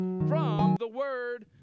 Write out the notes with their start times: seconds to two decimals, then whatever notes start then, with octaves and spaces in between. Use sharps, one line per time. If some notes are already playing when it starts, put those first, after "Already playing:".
Already playing: F#3
0.20 D#3
0.59 F#3 G#5